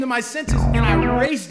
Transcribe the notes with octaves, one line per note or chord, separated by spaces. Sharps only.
F1 A#1 C#3
A#3
E4
B3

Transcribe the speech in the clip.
to my senses and I raced